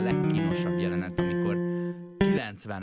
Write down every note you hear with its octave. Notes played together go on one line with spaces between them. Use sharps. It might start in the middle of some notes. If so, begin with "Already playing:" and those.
Already playing: F#3
D3
D#3
E3
F3
F3
G3